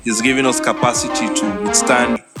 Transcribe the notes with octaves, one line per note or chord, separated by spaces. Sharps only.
F4
D#4
D4
C4
G#3
A#3
C4
D4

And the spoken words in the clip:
He's giving us capacity to withstand,